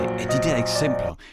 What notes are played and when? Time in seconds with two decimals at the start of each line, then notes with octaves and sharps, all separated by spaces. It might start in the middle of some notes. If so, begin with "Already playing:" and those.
Already playing: A#1 A#2 F#3 C5
0.29 D#5
0.76 D5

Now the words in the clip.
af de der eksempler,